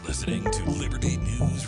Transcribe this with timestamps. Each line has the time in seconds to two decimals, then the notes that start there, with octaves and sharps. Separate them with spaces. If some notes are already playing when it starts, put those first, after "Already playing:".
0.09 C2
0.27 A#2 F3
0.46 G1 A4
0.65 F2 D3 F3
0.83 G1
1.03 F2 D3 F3
1.21 A1
1.40 G2 D3 F3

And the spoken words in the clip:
listening to Liberty News